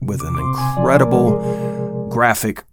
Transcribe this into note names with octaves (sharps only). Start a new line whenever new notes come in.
C3
D6
D6
C3 C6
G#5
F3 D5
A#4
G#3
G#4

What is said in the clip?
with an incredible graphic